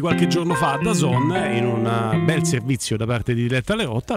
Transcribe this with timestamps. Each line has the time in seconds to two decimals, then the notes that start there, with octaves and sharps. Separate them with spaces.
0.11 F3 C4 G4
0.51 A#4 C5
0.81 F3
1.12 B2 B5
1.35 G#3 F#4 G4 D5 F#5
2.13 E3 F4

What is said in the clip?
qualche giorno fa a Dazon, in un uh, bel servizio da parte di Diletta Lerotta,